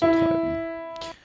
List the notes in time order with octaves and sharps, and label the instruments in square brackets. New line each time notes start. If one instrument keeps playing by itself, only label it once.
[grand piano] E4